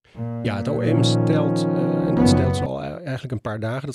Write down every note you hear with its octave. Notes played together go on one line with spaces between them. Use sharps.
A#2
D#3 F3 C#4
F#1 B3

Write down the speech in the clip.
Ja, het OM stelt, uh, en dat stelt ze al eigenlijk een paar dagen, dat